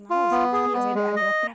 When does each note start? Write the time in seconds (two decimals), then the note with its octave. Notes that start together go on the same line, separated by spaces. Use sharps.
0.10 F4
0.32 B3
0.53 G#4
0.74 B3
0.95 G#3
1.16 D#5